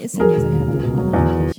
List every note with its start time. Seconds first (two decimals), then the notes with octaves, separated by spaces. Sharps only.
0.20 F#3 G#4 A#4
0.36 E1
0.52 D#2
0.68 C#2
0.83 B2
0.98 F#3
1.13 E2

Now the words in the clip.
Wer ist denn dann, dieser Herr Bogmann eigentlich?